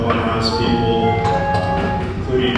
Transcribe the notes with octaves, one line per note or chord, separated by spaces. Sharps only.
A#4 A5
F3 G#5
F5
C#5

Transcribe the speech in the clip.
unhoused people, um, including